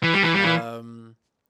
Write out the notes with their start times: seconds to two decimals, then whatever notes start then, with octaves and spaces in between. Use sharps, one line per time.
0.03 E3
0.14 G3
0.23 E3
0.34 G3
0.44 E3